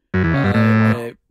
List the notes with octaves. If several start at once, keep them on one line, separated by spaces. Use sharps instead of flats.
F#2
E2
C#3
G2
A2